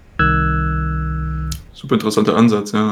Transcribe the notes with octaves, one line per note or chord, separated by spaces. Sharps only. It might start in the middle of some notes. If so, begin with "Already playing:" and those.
C2 D#3 E6 F#6 G#6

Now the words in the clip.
Super interessanter Ansatz, ja.